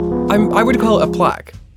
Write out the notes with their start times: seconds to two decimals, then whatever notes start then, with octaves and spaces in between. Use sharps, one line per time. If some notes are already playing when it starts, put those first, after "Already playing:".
Already playing: F3 G#3
0.11 B3
0.38 F3
0.67 G#3
0.94 F3